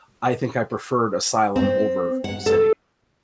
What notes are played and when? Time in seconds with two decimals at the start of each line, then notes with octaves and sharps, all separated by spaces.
1.56 C4
2.24 F#5
2.46 A4